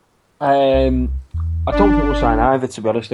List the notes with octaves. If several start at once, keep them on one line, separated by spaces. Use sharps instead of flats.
C2
E2
G1 D4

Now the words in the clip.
Um, I don't think we'll sign either, to be honest.